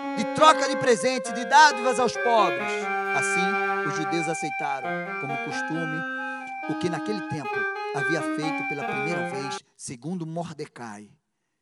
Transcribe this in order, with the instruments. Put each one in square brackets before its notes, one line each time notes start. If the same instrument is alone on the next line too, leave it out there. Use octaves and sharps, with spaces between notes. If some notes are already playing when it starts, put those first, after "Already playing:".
Already playing: [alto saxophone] C#4
[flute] C5
C5
[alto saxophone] A#3 [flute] C5
[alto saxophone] G#4
[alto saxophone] G4 [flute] C#5
[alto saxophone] F4 [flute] C#5
[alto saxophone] G#3 [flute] F5
[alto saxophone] G3 [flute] G5
[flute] G5
G5
[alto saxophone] F3 [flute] F5
[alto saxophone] G3 [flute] G5
[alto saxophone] A#3 [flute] G5
[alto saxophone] C4 [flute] G#5
[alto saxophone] C4 [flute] G5
[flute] G#5
G5
[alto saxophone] D#4 [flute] G#5
[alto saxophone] G#4
G4
G#4
G4
D#4
[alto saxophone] C#4 [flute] G5
[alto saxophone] A#3
[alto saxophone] G#3 [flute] G5
[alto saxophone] F3
[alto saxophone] G3 [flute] G#5